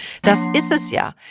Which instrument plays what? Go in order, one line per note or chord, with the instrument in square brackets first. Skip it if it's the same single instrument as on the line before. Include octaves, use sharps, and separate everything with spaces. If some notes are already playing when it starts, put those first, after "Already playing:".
[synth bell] F3 A#3 D4 C6 A#6 C7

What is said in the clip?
Das ist es ja.